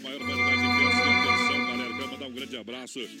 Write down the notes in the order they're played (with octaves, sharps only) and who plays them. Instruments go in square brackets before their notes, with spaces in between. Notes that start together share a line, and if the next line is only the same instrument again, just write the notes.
[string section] F#2 B3 D6 C7